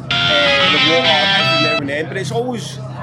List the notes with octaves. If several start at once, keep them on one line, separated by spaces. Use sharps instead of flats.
F2 F5
G#4
F#3
C4
G3
E5